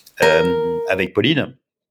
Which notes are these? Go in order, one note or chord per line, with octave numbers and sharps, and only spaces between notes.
A#4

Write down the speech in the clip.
euh, avec Pauline,